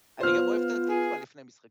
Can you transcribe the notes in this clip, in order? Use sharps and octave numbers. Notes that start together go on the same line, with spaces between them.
B3 F4 C5 F6
G#4